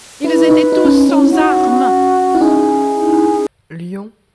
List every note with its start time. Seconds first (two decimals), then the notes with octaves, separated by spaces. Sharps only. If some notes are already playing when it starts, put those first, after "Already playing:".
0.24 E4 B4
0.48 D#4
0.72 D#4
0.85 C#4
1.09 C#4
1.33 F#4
1.69 F#4
2.35 E4
2.41 D#4 G#4